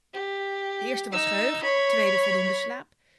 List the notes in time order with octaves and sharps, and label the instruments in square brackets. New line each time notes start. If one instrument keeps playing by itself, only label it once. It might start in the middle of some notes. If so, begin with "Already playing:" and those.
[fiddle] G4
D#4 E6
C#5 B5